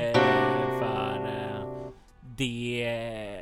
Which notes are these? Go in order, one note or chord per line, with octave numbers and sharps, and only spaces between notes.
C3 A#3 D4 F#4